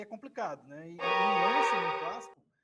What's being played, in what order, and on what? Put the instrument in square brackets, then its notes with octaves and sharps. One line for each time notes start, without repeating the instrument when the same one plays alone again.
[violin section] G4 A#4 B4 C#5 A#5 D#6